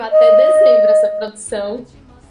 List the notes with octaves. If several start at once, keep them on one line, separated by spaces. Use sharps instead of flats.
D#5